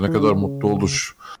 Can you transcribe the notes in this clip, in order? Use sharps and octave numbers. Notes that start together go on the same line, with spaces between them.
E3
D3
D#3
C#3